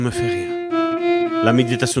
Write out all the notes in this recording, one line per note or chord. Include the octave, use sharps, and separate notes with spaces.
F4
E4
F4
E4
F4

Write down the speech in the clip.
ne me fait rien. La méditation